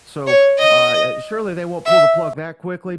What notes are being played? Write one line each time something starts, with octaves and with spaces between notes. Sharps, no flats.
C#5
D#5
E5